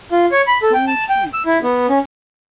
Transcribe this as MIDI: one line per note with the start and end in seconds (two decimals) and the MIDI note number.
0.12 0.26 65
0.32 0.42 73
0.47 0.58 83
0.63 0.72 69
0.74 0.85 79
0.87 1.04 81
1.09 1.24 79
1.33 1.42 88
1.46 1.58 64
1.63 1.86 59
1.89 1.99 61